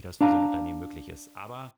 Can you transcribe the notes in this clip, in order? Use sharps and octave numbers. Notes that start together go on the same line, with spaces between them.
D4 F5 A#5